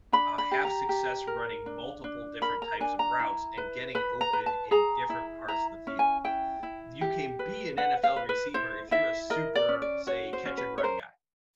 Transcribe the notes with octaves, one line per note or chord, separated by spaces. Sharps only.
D4 B5
B5
G4
A#5
G4
A#4
D4
D4
A#4 B5
A#5
D4 G#5
A#5
E4
B4
B4 B5
A#5
B4
A5
G#4 A#5
E4
E4 A#5
C#4
G#5
E4 G5
E4
G4
B4
B4 F#5
F5
B4
B4
E4 C5
E4 E5
A#4 D#5
D5
C#4
D5
F#4 C#5
C5
C#4
B4
C#5
A#4 C5